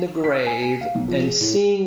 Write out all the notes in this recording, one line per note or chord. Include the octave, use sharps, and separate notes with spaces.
B6
G#5
G#5
F5
B1
F3
G#4
A2